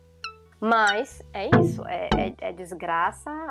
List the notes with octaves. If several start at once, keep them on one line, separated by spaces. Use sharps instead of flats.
E6
F#6 A#6
A2 C3 E3 A3 B3 F4
G#1 A3 F#5